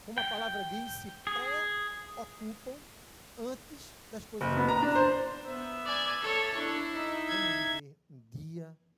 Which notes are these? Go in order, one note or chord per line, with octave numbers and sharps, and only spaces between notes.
G5
G#4
F#1
B3
A#5
D4
C5
B3 E5
D5 G#5
A4 C#5
D4 E4
D#4 E5
G#6